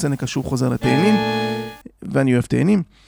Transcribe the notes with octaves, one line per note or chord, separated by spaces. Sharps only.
A#2 A3 D4 G#5